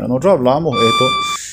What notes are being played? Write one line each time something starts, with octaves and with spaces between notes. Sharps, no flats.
D6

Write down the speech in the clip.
Nosotros hablábamos esto